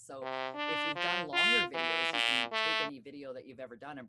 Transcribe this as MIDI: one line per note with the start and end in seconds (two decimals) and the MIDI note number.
0.22 0.49 48
0.55 0.93 62
0.96 1.21 53
1.34 1.63 65
1.74 2.09 52
2.13 2.42 46
2.53 2.86 57